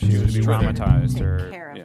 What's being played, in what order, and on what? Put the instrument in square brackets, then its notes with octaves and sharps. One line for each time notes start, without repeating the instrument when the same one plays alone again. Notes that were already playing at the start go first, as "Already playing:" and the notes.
[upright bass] G#2 G3
A2
D#1 E2
B1 C#3
F2